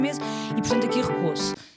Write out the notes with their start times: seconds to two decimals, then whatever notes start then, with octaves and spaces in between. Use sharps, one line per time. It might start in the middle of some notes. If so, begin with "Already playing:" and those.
Already playing: D3 G4
0.21 A3
0.50 D3
0.70 G4 B4
0.80 B3
0.89 A4
1.09 D3 G4
1.39 G3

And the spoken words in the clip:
mesa e portanto aqui recuou-se.